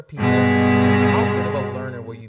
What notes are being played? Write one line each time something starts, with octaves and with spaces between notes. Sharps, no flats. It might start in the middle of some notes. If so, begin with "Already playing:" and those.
G2 B2 G#3